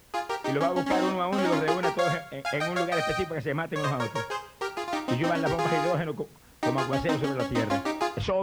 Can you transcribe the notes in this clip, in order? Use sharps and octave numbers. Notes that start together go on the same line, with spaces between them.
F4 G#4
G4 A#4
D#4 G4
C#4
C#4
C#4
C4 D#4
C4
C#4
D#4
C#4 F4
F4 G#4
G4 A#4
C#5 F5
F5 G#5
D#5 G5
C#5 F5
D#5 G5
C#5
C5 D#5
A#4 C#5
A#4 C#5
G#4 C5
G4 A#4
F4 G#4
F4
D#4 G4
C4 D#4
C4 D#4
C#4
G4 A#4
F4 G#4
D#4 G4
F4 G#4
C#4
C4 D#4
C#4
C#4
C4 D#4
C#4 F4
D#4 G4
F4 G#4